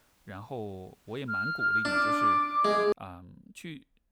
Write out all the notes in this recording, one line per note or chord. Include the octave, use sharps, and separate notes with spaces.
F6
D4 D6
G#3